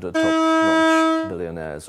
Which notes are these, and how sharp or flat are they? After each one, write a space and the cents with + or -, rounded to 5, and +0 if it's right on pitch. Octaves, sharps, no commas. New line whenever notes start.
E4 -40